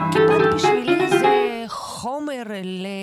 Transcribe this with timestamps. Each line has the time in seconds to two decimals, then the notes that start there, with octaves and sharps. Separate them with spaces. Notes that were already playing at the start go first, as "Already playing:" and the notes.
Already playing: G2 E3
0.15 G4 A4
0.30 G#4
0.39 G4 A4
0.63 F#4 G#4
0.88 F4
1.00 F#4
1.11 F4 G4
1.24 F#4 G#4